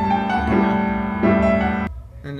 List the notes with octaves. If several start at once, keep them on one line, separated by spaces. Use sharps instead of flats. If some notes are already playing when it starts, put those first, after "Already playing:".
Already playing: A2 G3 A5
G5
F#5
A2 G3
A2 G3 E5
E5
F#5